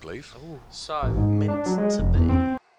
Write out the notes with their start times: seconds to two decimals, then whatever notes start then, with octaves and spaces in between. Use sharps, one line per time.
1.03 A1
1.16 G#2
1.48 D4
1.66 F#3
1.78 G#3
1.99 F1
2.15 E2
2.29 C4